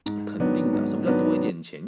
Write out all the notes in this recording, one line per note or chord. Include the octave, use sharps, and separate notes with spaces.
G#2
D#3 F#3 B3 D4
G#2
D#3 F#3 B3 D4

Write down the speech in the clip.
肯定的。什么叫多一点钱？